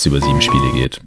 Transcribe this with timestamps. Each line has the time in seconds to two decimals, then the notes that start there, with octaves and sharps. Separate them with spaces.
0.22 A#2 B5
0.47 A#2 C#6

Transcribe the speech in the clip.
es über sieben Spiele geht.